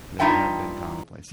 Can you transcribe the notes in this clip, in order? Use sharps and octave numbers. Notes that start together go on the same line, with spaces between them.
G2 D#4 F4 E5 G5 A5